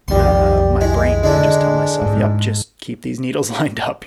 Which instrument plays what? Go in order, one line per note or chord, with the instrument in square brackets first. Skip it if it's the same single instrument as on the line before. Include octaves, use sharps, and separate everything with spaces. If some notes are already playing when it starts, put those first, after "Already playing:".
[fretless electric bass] B1 F2 D#3 [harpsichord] G3 C6
[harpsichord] G#3 E4
[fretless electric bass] D3 [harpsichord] G#3 D4 E4
[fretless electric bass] G#2